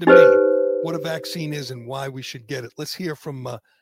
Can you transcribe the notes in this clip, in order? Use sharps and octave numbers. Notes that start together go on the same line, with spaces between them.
D#4 G4 B4 C5